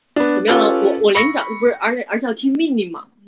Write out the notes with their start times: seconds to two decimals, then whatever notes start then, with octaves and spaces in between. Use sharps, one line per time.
0.16 B3 D4
0.48 C#4 F4 G4 A4 B4
1.15 B5 C#6 A#6 C#7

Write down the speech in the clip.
怎么样呢？我我连长不是，而且而且要听命令嘛。